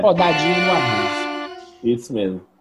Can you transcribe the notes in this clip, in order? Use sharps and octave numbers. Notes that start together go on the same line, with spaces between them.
D4 F4 F#4 F#6